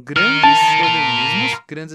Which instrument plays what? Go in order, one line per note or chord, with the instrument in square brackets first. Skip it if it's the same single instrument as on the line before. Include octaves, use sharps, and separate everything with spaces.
[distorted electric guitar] D#4 A#4 [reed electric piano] F6
[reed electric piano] A5
[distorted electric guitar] F4 A#4